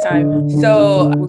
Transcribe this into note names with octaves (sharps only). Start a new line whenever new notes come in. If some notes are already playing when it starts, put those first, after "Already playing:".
Already playing: D#5
D3
D3
D3
D3
D3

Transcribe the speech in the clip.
time. So we'll